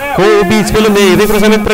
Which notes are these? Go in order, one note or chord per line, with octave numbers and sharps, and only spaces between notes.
F4
G#3
G#3
G#3